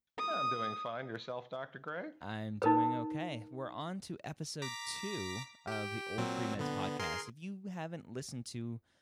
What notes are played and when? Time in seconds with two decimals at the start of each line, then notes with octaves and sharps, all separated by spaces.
0.18 D#6
2.62 D#4 A#4 B4
4.62 A#5 D6 B6
5.68 G4 G5
6.18 A#2 F#3 C4
6.59 D3 B3
6.99 G#4 A#4 C6